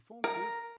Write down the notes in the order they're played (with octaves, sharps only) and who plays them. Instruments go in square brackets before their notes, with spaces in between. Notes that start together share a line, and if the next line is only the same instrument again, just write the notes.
[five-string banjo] A#4